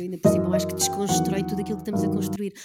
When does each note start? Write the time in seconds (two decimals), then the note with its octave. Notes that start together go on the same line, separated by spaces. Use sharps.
0.25 F#2 E3 D#5
0.53 D#5
0.81 G5
1.09 E2 D#3 F#3 F#5
1.93 G2 D#3 F#3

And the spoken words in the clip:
ainda por cima eu acho que desconstrói tudo aquilo que estamos a construir.